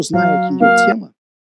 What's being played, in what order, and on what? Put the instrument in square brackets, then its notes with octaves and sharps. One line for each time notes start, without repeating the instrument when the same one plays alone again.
[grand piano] F#3 [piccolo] F5
[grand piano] A#3 [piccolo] F5